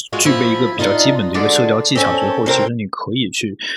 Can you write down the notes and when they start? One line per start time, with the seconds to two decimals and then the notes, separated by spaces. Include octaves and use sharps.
0.13 G#3 F4 F#4
0.25 F3 E4
0.79 D4 D#4 F4 D#5
1.34 D2 D3 G#3 D5
1.95 C4 C#4 A4
2.46 C3 C4 A#4 G5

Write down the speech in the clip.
具备一个比较基本的一个社交技巧之后，其实你可以去